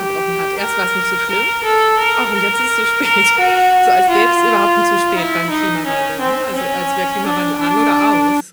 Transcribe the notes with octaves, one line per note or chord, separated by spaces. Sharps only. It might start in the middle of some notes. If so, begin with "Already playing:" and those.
Already playing: G4
A#4
A#4
A4
A#4
A#4
A#4
F#4
F4
E4
D#4
C#4
C4
C#4
D4
D4